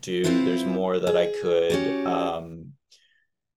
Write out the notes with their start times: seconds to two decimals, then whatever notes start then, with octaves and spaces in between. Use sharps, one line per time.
0.24 C4 C#4 E4 F4 B4 C5
1.07 G#4
1.70 C#4 F#4 G4